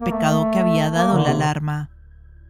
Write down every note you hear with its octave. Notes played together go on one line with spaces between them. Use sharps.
A#3
A3
A#3
D3
C3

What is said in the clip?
pecado que había dado la alarma.